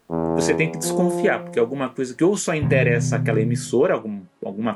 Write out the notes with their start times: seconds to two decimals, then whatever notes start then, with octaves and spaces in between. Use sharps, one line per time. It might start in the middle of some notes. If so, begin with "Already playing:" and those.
0.10 E2
0.84 F3
2.62 B2 D#3 G#3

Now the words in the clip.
você tem que desconfiar, porque alguma coisa que ou só interessa aquela emissora, algum, alguma